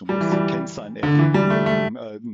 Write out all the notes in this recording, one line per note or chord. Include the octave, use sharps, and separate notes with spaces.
G3
E3
G3
D3
E3
G3
A3
A3